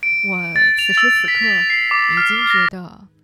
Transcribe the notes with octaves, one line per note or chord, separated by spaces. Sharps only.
D7
A6
F7
E6
B6
C7
D6
F6
A#6